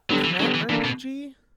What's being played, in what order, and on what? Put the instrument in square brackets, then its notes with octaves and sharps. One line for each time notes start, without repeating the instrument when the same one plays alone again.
[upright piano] D3 G3 B3 [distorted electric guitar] F#3
[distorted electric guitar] E3
[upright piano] D3 G3 B3 [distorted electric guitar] F#3
[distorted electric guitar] E3
[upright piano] D3 A#3 D4 [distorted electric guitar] E3
[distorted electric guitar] B2